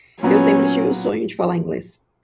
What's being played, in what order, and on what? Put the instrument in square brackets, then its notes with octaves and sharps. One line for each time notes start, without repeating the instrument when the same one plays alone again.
[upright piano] A#2 F#3 B3 [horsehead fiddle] C#4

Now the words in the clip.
Eu sempre tive o sonho de falar inglês.